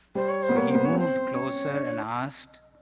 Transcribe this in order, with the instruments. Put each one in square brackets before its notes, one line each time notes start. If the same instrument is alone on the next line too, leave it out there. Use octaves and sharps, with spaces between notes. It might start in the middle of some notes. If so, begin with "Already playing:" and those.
[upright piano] G3 [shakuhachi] C5
[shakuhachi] C#5
C5
[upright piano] B3
[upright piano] A#3 [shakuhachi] C#5
[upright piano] B3 [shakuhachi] C5
[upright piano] C#4 [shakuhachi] C#5
[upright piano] C4 [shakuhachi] C5
[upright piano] C#4 [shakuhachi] C#5
[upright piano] D4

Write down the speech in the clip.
So he moved closer and asked,